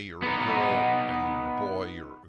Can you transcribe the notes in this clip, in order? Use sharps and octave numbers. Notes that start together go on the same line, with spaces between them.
B3 D#4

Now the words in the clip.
you're a girl and you're a boy you're a